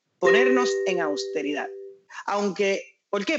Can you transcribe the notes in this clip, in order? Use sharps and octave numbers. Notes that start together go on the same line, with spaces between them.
G4 B4 A#6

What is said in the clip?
ponernos en austeridad. Aunque, ¿por qué?